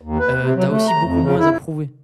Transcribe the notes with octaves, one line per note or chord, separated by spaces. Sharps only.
D#2
B4
C3
F#3
A3
A#5
F2
C#3
E4